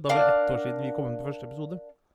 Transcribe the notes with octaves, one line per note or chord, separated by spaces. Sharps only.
D4 A#4 F5 F#5